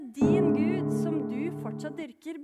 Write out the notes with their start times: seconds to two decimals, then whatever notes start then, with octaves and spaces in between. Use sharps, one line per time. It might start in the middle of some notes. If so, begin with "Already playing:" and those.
0.21 A2 D3 G#3